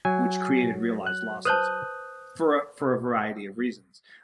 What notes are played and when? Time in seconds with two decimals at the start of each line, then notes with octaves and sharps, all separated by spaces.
0.05 F#3 G#5
1.07 F#6
1.45 B4 C5 A5 D#6 F#6 G6